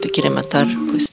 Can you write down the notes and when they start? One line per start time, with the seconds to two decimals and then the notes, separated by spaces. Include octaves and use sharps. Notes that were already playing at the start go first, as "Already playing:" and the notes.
Already playing: G4
0.18 D#3
0.53 A#3 F4
0.76 D#4
0.87 D4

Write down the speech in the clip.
te quiere matar, pues